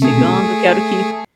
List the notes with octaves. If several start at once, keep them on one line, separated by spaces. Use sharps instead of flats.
A3 G#4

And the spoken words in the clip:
chegando, quero que